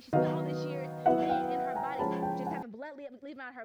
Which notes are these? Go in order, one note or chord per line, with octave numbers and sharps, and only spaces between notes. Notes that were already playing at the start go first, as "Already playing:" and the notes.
D#3 F#3 B3 D#5 F5
F#3 B3 E4 E5 F#5
F5 G5
G#5 A#5
F3 G#3 C#4 F4 A5 B5
G5 A5
F#5 G#5